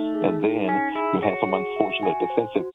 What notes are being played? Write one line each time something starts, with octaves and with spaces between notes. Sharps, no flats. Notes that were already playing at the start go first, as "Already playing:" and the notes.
Already playing: A3 D#4
G#4
D#4
C#4 G#5
E4 G#4
F#4 C#5
G#4
E5
G#5
C5
F#4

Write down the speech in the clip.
And then you had some unfortunate defensive